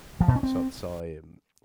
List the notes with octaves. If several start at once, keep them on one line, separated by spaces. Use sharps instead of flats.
F3
B2
C#4
C4